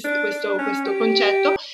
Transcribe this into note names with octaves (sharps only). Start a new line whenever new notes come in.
D4
D4
C#4
G4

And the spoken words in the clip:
questo, questo concetto